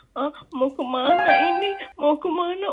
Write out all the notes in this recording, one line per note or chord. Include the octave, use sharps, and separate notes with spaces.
F5
G#5
G5